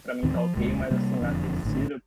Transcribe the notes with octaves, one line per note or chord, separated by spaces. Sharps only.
D#2 A2 D#3 C4
F3
D#1 C#2 A#2 G#3
C3 G3 A#3
E1 F2 D3
G#1 A2 D3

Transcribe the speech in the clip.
para mim tá ok, mas assim, na terceira,